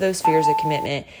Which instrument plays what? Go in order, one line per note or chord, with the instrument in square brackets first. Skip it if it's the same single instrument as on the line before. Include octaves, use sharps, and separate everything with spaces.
[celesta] A5